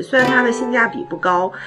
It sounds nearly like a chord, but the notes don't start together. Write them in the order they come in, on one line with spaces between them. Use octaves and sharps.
B4 B3 G4 A4